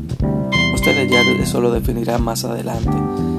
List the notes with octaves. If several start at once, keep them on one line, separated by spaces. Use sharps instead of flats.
C6
C6
C6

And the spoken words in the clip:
ustedes ya eso lo definirán más adelante.